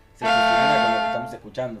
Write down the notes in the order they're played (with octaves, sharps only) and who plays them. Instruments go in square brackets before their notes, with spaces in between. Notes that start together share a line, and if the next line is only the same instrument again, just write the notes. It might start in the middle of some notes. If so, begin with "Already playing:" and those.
[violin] A3 F5